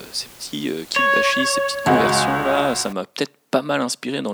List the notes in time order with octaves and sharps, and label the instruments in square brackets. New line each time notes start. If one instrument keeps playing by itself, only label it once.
[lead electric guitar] C#5
[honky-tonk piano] C#2 G#3 F#4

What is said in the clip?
ces petits kits bashi, ces petites conversions là, ça m'a peut-être pas mal inspiré dans